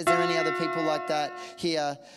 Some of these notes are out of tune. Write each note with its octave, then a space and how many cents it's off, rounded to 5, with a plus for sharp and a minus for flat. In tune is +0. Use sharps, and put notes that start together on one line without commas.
F4 +45 E5 +40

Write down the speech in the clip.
Is there any other people like that here?